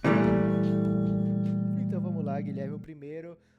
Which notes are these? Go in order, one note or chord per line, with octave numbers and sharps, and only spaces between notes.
A#2 E3 G3 A3